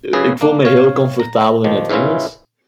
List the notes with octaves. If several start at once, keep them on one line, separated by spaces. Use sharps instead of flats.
F#2 C#3 G#4 B4
A#3 D4
C#5 F5
A#5
D#2 D#3 F3
G#2 E3 C#4 E4 F4